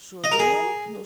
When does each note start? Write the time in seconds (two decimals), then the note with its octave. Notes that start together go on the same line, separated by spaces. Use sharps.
0.24 D#5
0.32 A#4
0.39 G#4